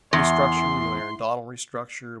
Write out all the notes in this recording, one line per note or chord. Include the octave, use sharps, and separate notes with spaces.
E2 C6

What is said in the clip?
restructure. We know Aaron Donald restructure.